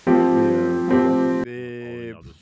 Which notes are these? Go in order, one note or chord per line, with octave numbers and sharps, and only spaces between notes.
F3 C4 G4
F3 C4 G4